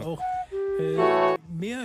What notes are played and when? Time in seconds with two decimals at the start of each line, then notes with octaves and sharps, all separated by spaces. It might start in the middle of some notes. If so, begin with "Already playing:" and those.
0.20 F#5
0.51 G4
0.97 A2 E3 A3 F#4 C#5